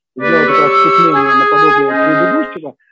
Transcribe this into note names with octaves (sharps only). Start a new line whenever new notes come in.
A#3 G4 B4 D5
G4 C#5 C#6 E6
G#4
C#4 G#4 C5 D#5